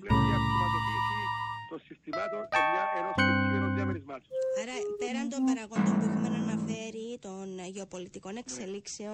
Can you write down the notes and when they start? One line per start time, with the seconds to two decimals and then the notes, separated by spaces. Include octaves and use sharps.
0.10 C2 A2 C#3 A#5 B5 D6
2.13 E5
2.52 D#5 G5 A5 C#6
3.17 G2 C4 C6 F#6 G6 C#7
4.32 C5
4.74 G#4
4.98 G#4
5.10 A#3
5.35 C4
5.76 G#2 E3 G3 A3